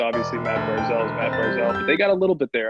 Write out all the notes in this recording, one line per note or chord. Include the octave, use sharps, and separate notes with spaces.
E1 D5
E1
E5
D2
D2 G5
E1
C4
A6
G3 G6
G3
E6
G6